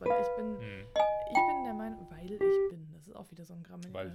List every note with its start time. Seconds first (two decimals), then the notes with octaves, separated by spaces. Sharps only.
0.06 B4 F5
0.96 D#5 G#5
1.35 F4 G5
2.41 G4